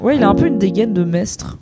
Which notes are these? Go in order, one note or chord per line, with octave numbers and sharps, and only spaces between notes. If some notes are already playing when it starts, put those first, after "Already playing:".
F3 A#3 C#4 F4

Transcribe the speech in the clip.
Ouais, il a un peu une dégaine de mestre.